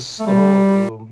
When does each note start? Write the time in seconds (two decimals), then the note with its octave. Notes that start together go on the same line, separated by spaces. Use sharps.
0.20 A3
0.27 G3